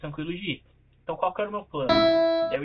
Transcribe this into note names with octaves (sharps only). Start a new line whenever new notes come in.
E4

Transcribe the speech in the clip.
tranquilo de ir. Então qual que era o meu plano? Eu